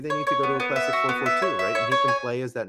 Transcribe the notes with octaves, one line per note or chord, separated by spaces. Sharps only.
C#5
C#5
B3
B3
E5
F#4
B3
E5
C#5
E5
C#5
C#5
G#5